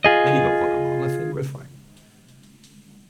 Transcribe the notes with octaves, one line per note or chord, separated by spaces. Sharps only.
F4 G#4 D#5